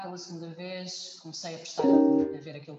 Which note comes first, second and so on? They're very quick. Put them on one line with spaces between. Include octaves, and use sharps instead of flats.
A#4 C#4 G4 D#4